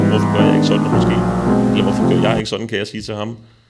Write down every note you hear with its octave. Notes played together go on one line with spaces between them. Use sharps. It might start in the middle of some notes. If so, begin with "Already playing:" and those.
Already playing: G#2 E3 G3 B3
D#3 G#3 B3 D4
A#1 A#2 F#3
B2 G#3 C4
C3 F3 A3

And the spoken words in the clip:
Hvorfor gør jeg ikke sådan, og måske, eller hvorfor gør jeg ikke sådan, kan jeg sige til ham.